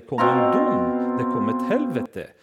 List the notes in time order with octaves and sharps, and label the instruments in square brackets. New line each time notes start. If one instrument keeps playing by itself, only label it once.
[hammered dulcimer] B2 C4 F4 A#5